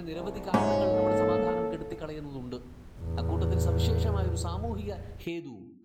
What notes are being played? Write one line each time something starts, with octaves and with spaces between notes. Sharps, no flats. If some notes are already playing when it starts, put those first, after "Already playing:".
C2
G#2 C3 C#4 F4 E5
A#3 A4
E2 A2